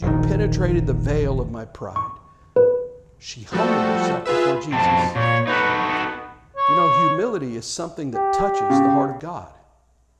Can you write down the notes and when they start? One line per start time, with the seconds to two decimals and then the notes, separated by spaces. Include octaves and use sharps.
0.02 E1 A#1 D#3
1.96 C#6
2.56 B4
3.52 F3 G3 A3 F#4 A4
4.26 F4 G#4 B4 E5
4.72 F2 B2 C4 A5
5.15 A#2 C#5
5.47 D#4 F#4 A4 B4
5.87 B3
6.57 C#5
8.15 G4
8.70 C#3